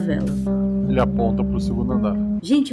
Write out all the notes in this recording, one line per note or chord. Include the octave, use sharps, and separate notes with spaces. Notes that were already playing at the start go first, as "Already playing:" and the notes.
Already playing: G3
C2
G3
C#2
G3
A#1
G#3